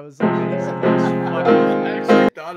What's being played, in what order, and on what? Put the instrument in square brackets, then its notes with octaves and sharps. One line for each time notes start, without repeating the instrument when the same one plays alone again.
[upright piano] C3 F3 G#3 C4 [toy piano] C5
[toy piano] C#5
[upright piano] C3 F3 G#3 C4 [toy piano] C5
[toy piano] C5
[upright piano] D#3 G#3 C4 F4 [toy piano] A#4
[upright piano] D#3 G#3 C4 F4 [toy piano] A#4